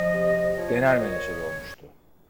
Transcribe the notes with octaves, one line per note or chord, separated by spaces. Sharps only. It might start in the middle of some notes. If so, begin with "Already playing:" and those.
Already playing: F3 D#5
C3
C3
F3 C#5
C#5
F3
D#5
A#2 C#5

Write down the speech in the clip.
genel menajeri olmuştu.